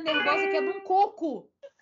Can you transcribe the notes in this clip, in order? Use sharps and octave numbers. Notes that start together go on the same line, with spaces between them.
D5
B4
G#4
F#4
G4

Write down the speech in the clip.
nervosa quebra um coco